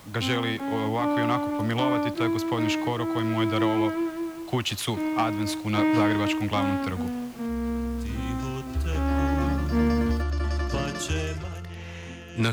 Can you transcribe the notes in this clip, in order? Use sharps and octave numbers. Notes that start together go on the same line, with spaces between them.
C4
C#4
D4
D4
E4
D#4
E4
D#4
D#4
C#4
B3
A#3
C4
C#4
A#3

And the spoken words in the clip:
ga želi ovako i onako pomilovati, to je gospodin Škoro koji mu je darovao kućicu adventsku na Zagrebačkom glavnom trgu. Na